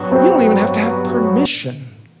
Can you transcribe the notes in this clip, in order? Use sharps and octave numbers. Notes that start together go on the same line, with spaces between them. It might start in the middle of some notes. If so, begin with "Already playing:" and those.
Already playing: G2 F#3 B3 F#4
C4